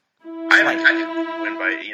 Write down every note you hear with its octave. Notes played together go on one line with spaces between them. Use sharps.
E4